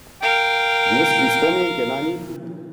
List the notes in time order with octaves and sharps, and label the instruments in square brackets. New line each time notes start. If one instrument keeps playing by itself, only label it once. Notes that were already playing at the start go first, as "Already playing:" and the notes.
[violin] A#4 F5 [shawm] G5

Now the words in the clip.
Dnes pri spomienke na nich